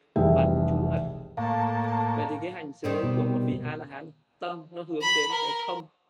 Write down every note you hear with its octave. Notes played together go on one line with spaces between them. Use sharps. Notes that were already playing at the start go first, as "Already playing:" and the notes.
F1 C2 E3 G#4 E5 G5
A2 A#3 F5 A5
D#3 G3 C4
B2
B5
A#4